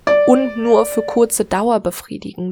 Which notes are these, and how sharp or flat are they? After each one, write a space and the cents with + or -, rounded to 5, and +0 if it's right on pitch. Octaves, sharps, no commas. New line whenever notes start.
D5 -5